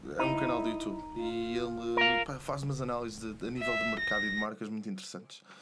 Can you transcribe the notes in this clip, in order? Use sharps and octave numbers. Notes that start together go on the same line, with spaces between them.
D#4 E4
F4
A#4 F5
E5
A#6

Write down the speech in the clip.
é um canal de YouTube e ele pá, faz umas análises de, a nível de mercado e de marcas muito interessantes.